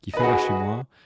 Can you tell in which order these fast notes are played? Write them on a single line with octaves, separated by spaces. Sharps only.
D#5 B4 G#4 F#4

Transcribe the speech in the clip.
qui fait vers chez moi.